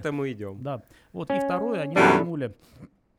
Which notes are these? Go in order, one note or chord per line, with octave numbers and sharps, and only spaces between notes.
C#4
F#2 B2 G3 D4 E4 A4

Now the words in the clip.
этому идем. Да. Вот. И второе, они нагнули